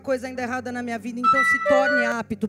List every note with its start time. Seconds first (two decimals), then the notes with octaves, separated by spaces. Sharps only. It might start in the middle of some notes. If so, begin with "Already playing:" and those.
1.24 E6
1.35 B6
1.65 D5
1.84 F#6